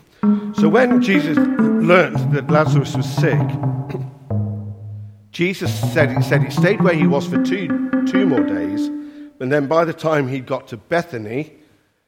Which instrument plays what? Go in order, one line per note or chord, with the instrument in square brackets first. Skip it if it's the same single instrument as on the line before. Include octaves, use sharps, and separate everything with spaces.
[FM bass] G#3
G#3
B3
D4
C4
A3
C3
D3
E3
C3
D3
C3
D3
D3
C3
C3
G#2
A2
B2
B2
C3
D3
E3
F3
F3
C4
C4
C4
C4
D4